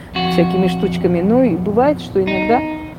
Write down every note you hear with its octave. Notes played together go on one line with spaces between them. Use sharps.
F2 F#4
D#4